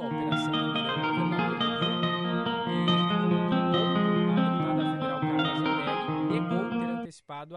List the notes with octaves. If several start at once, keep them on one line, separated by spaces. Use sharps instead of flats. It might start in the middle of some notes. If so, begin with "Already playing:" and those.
Already playing: A#3
D#3
D#3 F5
A#3 D#5
A#3 D#5
C5
D#3
A#4
F3
F4
A#3 G#4
A#3 D#5
F3 D#5
F3 D#5
A#3
A#3
F3
F3 D#5
G#3
F3
C4
F3 D#5
G#3
F3
C4
D#3
C4
C4
D#3
F5
D#3 D#5
C4 A#4
C4 G#4
D#3
F3
A#3
A#3